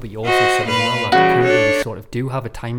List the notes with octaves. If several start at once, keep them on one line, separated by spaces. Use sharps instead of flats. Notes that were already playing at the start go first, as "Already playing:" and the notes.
F#4 C5 D#5
A#2 B4 F5
C#3 E3 G3 F#4
D4 A4 C#5